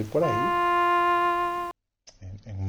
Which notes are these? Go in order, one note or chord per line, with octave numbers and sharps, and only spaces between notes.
F4